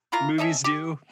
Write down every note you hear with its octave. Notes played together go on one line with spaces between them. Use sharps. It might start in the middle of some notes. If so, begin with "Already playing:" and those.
E3 E4 F4 A#4
C#4 A4 D#5 E5
G4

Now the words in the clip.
Movies do.